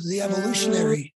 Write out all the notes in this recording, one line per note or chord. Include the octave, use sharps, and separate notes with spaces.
G3
A3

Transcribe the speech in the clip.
the evolutionary